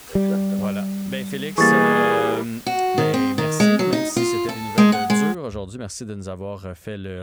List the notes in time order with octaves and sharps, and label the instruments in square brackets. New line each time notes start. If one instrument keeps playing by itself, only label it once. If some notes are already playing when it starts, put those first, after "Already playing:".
[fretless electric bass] G3
[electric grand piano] E3 G3 A#3 [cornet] G#4 [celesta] C#6 A6
[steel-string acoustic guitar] F#4
D#3
C4
D#3
G#3
F#3
D#4
F4
A4
G#3
F#5
G#3